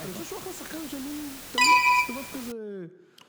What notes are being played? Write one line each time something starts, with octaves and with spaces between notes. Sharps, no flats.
B5 D7 D#7